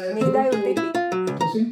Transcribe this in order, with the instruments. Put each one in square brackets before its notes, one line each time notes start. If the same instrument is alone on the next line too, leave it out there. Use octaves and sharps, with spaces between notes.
[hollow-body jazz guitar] C4
G#4
E4
F4
F#3
C#2
A#5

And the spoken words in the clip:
Nech, nech dajú tu... tipy. Prosím?